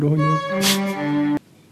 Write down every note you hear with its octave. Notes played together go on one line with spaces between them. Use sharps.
C#5
G3
D3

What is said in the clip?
dohonil.